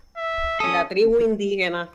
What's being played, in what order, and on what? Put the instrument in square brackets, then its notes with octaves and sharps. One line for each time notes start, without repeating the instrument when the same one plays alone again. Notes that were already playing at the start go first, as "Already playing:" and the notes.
[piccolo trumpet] E5
[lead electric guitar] C#4 A4 [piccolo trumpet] D#6